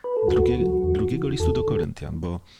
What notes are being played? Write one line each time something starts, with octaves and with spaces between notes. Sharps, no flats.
B4
A4
D2 F#4
D3 F#3
E2
E3
E2 A4
D3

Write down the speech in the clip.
drugie, drugiego listu do Koryntian, bo